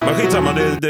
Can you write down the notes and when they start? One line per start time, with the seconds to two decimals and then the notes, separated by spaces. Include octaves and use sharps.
0.01 B2 E4
0.23 F#3 F#4
0.31 E2
0.45 F#3 F#4
0.60 F#4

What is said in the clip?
Men skitsamma, det, det